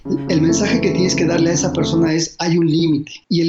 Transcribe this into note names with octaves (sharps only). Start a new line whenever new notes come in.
C#3
F2
A3
E3
C#3
F2
D3
F2
A3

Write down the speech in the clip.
El mensaje que tienes que darle a esa persona es hay un límite y el